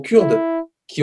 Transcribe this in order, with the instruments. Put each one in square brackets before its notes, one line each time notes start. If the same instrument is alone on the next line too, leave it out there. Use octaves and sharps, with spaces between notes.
[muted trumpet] E4